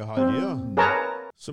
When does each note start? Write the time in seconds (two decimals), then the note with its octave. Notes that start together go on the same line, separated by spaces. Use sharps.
0.17 C4
0.77 G#4 A#4 B4 C#5 A5 A#5